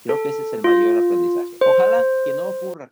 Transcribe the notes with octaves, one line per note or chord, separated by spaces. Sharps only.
A4
F4
C5